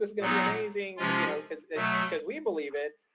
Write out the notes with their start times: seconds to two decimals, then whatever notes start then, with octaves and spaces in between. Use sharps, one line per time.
0.20 A#2 F#3 B3 D#4
0.97 C3 F3 G#3 C#4 F4
1.75 B2 F#3 A3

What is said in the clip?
This is going to be amazing. You know, because because we believe it.